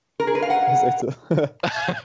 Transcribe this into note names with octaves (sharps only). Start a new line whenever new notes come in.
A#4
G#4
B4
F5
F#5